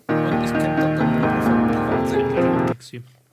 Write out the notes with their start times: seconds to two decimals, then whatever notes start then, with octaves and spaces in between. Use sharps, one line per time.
0.09 A#2 D#3
0.32 D#2
0.55 D#3
0.77 D#3
1.00 D#2 C3
1.23 D#2 G#2
1.46 D#2 A#2
1.69 A#2 A#3
1.91 F2 C3
2.14 G#4
2.37 F3 C4
2.46 D#3
2.56 C3